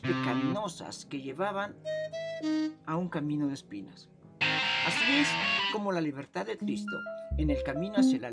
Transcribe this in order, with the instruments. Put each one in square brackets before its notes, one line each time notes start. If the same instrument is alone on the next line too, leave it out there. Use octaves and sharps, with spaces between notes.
[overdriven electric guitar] C3
[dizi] D#5
E5
D#4
[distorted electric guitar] D#3 C4
C4 A#4
D4 E4
E2
G2 C#5
G4 B5
[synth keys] G#3
F6
E5
C#2
C5
E5
C4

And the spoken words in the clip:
pecaminosas que llevaban a un camino de espinas. Así es como la libertad de Cristo en el camino hacia la